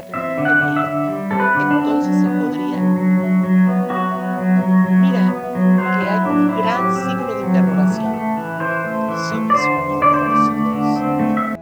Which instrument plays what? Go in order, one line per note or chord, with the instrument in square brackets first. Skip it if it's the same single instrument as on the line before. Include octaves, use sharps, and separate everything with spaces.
[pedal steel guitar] C4 E5
D3
F#5
D3
E5
D3
G3
C4 A4
B4
D3
D4
C4
F#3
B3
B3
F#3
F#3
F#3
F#3
B3
F#3 F#4
B3
F#3
F#3
F#3
B3
B3
F#3
F#3 C5
F#3 E4
F#3 D4
C4 E4
F#3 G4
C4
C4
F#3
E3
A3
A3
E3
E3 C5
A3
E3
A3
D5
D3 C5
D3
D3 D5
C5
A3 D5
A3
D3
C4
A3
E5